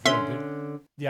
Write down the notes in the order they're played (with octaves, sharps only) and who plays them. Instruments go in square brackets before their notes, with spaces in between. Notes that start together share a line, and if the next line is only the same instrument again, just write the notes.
[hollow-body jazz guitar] D3 C#4 [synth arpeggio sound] E5 C6